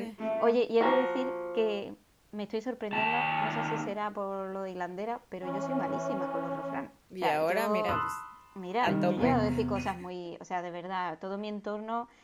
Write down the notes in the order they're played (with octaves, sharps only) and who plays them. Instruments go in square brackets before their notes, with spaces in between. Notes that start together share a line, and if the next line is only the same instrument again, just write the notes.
[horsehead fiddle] A3
[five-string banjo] F3 A#3 F#4
[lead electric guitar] D#2 A5
[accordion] E3 C#4
[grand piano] A5 B5 C6 D#6 E6 F#6
D#3 G3
E2 C3 A#3
D#7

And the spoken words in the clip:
Oye, y he de decir que me estoy sorprendiendo, no sé si será por lo de hilandera, pero yo soy malísima con los refranes. y ahora, mira, pues Mira, yo he llegado a decir cosas muy, o sea, de verdad, todo mi entorno